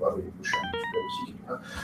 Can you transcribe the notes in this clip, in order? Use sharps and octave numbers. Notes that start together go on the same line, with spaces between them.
B5
G5
A#4
A#5
B5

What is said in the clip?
Ah, je suis un youtubeur aussi, quelque part.